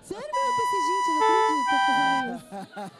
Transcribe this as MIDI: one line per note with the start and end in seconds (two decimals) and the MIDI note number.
0.33 2.20 83
1.21 1.49 69
1.68 2.33 79